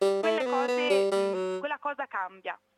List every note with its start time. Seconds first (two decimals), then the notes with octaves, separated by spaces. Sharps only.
0.01 G3
0.23 A3
0.40 C4
0.46 B3
0.68 B3
0.90 G3
1.12 G3
1.34 F#3